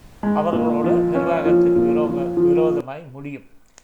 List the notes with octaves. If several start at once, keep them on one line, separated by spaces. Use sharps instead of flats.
G#3
A#2
F3
C#4
F3
A#2
F3
F3